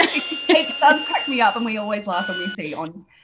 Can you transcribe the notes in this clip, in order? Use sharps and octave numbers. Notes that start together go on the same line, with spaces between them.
F6
F#6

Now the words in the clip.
It, it does crack me up, and we always laugh when we see on